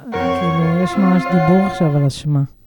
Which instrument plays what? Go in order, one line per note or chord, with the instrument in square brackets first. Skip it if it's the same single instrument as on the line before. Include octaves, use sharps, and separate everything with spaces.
[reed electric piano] F2 A#4 F#5 [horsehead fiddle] C4 C#5
[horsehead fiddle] F4
[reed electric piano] C4 E6
C#5 F#5